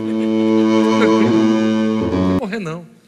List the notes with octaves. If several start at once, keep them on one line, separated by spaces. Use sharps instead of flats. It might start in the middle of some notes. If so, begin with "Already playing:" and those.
Already playing: A2
B2
A2
F2
F#2